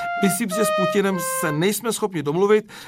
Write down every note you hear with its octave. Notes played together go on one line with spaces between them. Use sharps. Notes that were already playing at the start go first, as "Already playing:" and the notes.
Already playing: F5
D#5
C5